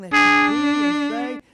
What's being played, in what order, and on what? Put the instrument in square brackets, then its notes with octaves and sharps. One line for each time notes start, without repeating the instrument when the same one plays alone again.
[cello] D4 [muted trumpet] G#4